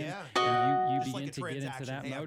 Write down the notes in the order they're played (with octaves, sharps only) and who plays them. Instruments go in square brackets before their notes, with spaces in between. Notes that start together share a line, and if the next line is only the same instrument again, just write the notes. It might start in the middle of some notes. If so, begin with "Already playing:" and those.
[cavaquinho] F#4 D#5 F#5